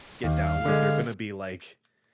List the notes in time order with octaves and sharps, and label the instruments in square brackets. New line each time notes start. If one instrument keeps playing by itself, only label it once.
[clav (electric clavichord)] D#2 [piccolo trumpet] F5
[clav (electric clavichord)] D3 G#3